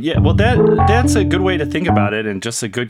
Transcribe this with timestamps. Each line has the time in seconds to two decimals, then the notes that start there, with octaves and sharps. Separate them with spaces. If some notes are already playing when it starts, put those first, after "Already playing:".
0.15 D#1 G2
0.56 E3 A3 G#4 A4
0.78 F1 F#5 G5 C#6
1.03 D4
1.89 G#2 F#5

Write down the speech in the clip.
yeah well that that's a good way to think about it and just a good